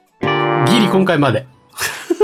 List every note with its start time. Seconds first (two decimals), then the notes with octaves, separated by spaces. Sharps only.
0.23 A#2 D3 F4 G4 D5